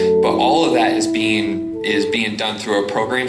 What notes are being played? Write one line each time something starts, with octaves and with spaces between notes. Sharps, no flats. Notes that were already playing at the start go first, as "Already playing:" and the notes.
Already playing: F#2 F#3 A3 A4
E4
A4